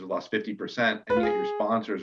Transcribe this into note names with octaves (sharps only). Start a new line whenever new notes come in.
B4
F4
G#4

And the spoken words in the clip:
have lost 50%, and yet your sponsors